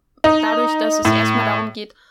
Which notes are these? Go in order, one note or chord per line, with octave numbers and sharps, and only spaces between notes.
D#4
A2